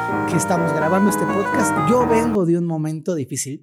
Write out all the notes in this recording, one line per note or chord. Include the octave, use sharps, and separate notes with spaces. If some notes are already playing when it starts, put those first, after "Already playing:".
Already playing: A#1 A#4
G#2 D#3 G3
G2 A#4
G3 B3 E4
G2 B4
D#3 G#3
G#1 C#5
B4
G2 D#3
A#4
E1 G#4
E2 D#3 A#3
D#4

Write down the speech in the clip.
que estamos grabando este podcast, yo vengo de un momento difícil.